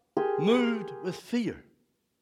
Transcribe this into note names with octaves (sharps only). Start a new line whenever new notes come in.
G4 G#4 A#4 C6